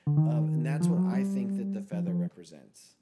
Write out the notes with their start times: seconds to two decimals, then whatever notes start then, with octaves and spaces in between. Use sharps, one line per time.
0.07 D3
0.17 D#3
0.81 F3
0.97 F#3
1.13 G3
1.93 F3
2.08 F3